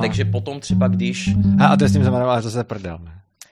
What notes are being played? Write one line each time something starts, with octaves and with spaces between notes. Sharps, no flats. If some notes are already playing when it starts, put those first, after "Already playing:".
Already playing: F3
G#2
G#2 F#3
G2 G3
G#3
G3
D3
G2